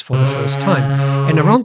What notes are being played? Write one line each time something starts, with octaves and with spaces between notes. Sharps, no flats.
C3
C#3
C#3
C#3
D3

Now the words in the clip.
for the first time. And around